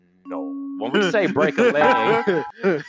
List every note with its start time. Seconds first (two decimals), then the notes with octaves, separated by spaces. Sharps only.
0.25 C#4
1.81 G5 G#5 B5 E6 G6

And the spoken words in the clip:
no. When we say break a leg,